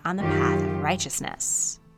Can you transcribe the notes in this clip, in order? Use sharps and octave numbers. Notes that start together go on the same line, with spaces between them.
F#2 D#3 F#3 F4 G4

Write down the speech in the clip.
on the path of righteousness